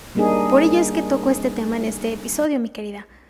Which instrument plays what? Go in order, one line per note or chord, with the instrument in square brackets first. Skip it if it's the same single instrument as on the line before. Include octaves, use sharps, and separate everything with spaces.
[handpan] G3 A#3 D4 D#4 G#4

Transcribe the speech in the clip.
Por ello es que toco este tema en este episodio, mi querida.